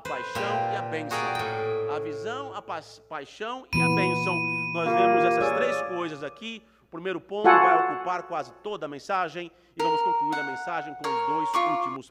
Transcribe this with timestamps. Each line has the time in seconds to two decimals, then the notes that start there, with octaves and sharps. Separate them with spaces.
0.05 B4 C5
0.35 A#2 F4 G4
1.11 F#4 G#4 A#4 D5 G5
1.35 A2 G5
3.73 A#2 E3 B3 B5 D#7
4.86 A#3 F4 G4
5.41 G#4 C#5 D5 D6 E6 A6
7.44 F4 F#4 A4 F#5 G#5
9.79 A#4
10.32 F#5
11.04 A#4 C#5
11.54 F4 C#6 D6